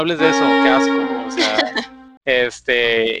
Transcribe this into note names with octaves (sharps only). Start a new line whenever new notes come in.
C#4 A#4
C4